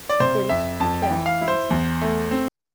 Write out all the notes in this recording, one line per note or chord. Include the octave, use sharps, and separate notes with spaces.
D5
C3 C5
F2 E5
F2 A5
G5
E3
F5
E4
C5
E2
A3
C4